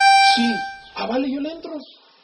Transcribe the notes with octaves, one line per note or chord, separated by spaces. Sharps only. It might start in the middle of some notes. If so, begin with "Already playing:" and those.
Already playing: G5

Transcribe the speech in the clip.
Sí, ah, vale, yo le entro.